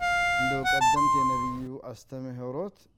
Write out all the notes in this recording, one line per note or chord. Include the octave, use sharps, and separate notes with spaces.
F5
F#5
A5
C6